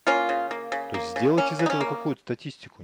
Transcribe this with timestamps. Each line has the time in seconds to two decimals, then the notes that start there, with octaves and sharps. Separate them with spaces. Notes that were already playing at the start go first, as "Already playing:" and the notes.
0.07 A#3 C#4 F4
0.29 C#3
0.51 A#3
0.72 C#3
0.94 A#3
1.16 C#3
1.38 A#3 C#4
1.59 C#3
1.66 D#4
1.70 C#4
1.80 A#3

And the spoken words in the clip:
То есть сделать из этого какую-то статистику.